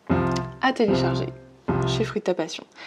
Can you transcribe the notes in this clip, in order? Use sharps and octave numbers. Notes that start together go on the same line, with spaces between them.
C2 C3 F3
C2 C3 F3 C5
C2 C3 F3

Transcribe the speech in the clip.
à télécharger chez Fruit ta Passion.